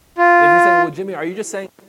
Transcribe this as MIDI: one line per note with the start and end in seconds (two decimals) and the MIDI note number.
0.18 0.82 65